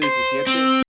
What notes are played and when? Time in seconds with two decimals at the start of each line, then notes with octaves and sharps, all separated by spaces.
0.03 C5
0.47 C4